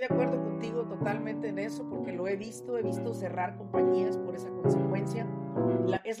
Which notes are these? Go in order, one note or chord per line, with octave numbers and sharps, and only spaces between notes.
E3 G3 C#4 G4
D3 A#3 D4
B2 A#3 C#4 F#4
A#2 G3 C#4
B2 G3 C#4 F#4
C#3 E3 G3
A#2 F#3 B3 E4 G4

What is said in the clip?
de acuerdo contigo totalmente en eso, porque lo he visto, he visto cerrar compañías por esa consecuencia. es